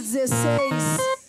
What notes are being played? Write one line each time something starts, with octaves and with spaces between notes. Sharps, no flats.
A#2
C#6
D#3
C5